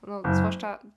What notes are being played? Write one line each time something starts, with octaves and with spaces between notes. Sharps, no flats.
F#1